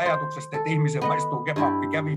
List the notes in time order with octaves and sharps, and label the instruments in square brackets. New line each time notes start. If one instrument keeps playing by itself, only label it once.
[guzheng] C5
A4
B3 D#5 F#5
G2 E4 G4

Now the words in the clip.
ajatuksesta, että ihmisen maistuu kebappi, kävi